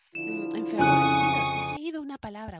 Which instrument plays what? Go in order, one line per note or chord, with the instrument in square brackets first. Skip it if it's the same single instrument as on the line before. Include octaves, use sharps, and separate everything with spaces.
[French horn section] D3 F3 E4 [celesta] E7
[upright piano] F2 C#3 F#6 [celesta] G#5 [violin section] C#6 D#6